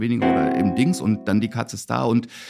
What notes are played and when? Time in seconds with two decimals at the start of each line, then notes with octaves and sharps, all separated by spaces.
0.22 C4 E4 F#4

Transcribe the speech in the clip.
weniger, oder im Dings. Und dann die Katze ist da und